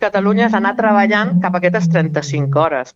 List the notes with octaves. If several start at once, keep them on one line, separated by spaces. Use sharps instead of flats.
G3
A3
B3
G#3
A3
G#3
F3
F#3
F3
E3
D3
C#3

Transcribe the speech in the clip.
a Catalunya és anar treballant cap a aquestes 35 hores,